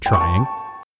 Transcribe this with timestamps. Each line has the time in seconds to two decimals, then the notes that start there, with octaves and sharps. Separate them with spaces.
0.06 G5
0.13 C#6
0.21 A5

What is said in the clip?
trying.